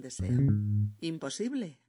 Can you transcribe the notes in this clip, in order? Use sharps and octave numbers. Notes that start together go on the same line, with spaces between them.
F#2
B2
C#3
G#2